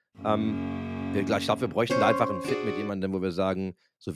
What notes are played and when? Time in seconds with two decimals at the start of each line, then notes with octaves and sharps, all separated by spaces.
0.19 F#2 C#3 A#3
1.90 C#4 C5 C#5
2.45 D4 F#4 G#4 D5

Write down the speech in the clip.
Ähm, wir, ich glaube, wir bräuchten da einfach einen Fit mit jemandem, wo wir sagen, so